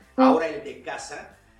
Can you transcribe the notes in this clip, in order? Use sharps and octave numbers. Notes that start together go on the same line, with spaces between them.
C4